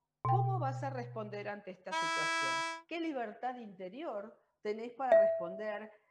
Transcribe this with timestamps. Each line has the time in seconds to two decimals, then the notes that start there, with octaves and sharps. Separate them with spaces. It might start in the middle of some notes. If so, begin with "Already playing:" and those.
0.25 B2 G5
1.92 E4
5.12 E5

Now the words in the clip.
cómo vas a responder ante esta situación. ¿Qué libertad interior tenés para responder